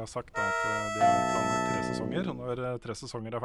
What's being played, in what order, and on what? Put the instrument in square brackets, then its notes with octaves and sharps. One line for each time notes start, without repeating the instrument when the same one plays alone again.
[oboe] A#4 [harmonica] E5
[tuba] B1 [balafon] F5 [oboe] A5